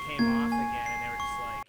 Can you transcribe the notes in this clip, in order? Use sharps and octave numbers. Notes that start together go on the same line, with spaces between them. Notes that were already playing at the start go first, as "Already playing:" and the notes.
Already playing: C#6 C7
A#3 G#6
G#5
C7
C#6